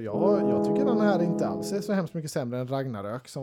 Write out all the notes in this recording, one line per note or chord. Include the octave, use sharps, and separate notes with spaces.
D2 E3 G#3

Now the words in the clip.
Jag, jag tycker den här inte alls är så hemskt mycket sämre än Ragnarök som